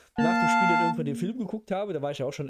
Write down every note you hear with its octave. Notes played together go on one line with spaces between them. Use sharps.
A#3 F5 A5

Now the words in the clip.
nach dem Spiel dann irgendwann den Film geguckt habe, da war ich ja auch schon